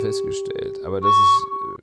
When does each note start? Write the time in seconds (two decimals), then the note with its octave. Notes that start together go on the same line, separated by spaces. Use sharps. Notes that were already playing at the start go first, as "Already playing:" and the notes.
Already playing: G4
1.03 C#6